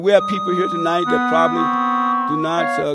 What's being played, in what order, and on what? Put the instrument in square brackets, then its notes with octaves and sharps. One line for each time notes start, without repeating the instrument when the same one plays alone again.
[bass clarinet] G3 [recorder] D#6
[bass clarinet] B3 [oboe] F#5
[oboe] C4 [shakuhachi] C#6
[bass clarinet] B3 [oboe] C#5 [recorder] F5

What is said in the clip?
we have people here tonight that probably do not uh,